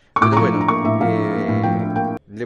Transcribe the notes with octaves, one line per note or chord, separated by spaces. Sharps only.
C#6
A2 D6
A#5
F3 C#6
D4
A#5
A#3 C#6
A2 E5
F3 F5
D4
A#3
A2
F3 G5
D4
A#3 G5